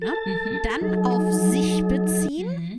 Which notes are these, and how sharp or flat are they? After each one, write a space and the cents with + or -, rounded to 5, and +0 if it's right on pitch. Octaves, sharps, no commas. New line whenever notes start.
A4 +15 A5 +15
F#3 +0 D#4 +15 A4 -40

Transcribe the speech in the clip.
Ne? Dann auf sich beziehen.